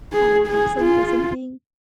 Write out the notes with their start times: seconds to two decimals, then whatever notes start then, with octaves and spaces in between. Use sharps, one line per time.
0.13 G#4
0.47 G#4
0.80 F4